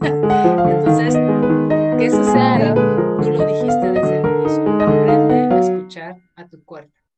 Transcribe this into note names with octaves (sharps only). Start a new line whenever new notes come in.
D3
G#3
F#5
F3
F5
D3
D#3 F5
B3
D#5
G#3
B4
D#3
D#4 D#5
B3
B4
G#3
G#4
A#2
D3
G#3 B4
F3 A#4
D3
D3 D#5
B3
F5
F#3
D#5
D3
D3 A#4
D#4
G#3
D#5
D3
D#4 F5
B3 F#5
F#3 F5